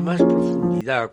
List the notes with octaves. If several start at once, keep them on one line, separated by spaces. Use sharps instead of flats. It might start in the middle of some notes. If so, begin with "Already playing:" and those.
Already playing: F3
A#3 C#4 F4 G#4
F3